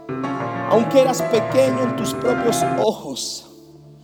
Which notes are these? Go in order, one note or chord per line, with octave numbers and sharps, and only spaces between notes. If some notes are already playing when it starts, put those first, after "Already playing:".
C3
F3 C#4 C#5
A#2
F3
E3
E3
E3
F3 E4 E5
A#2
A#2
C3
C3
C3
C3
C3 F4 F5
G3 G4
E3 F4
C3 F4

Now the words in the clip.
aunque eras pequeño en tus propios ojos,